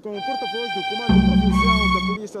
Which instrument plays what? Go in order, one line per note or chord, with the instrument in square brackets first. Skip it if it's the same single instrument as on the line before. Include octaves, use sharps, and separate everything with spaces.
[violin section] G5
[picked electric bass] C2 G3 A3 [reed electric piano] F#3
[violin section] C#6